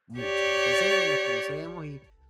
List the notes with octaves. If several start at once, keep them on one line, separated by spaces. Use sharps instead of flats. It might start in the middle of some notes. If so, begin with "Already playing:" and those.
G4 C#5 D5